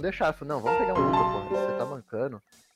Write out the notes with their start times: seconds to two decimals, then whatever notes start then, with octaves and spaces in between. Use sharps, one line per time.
0.66 A#4 F5 A5
0.95 B1 C#3 C6
1.13 A5 C6
1.50 G3 C5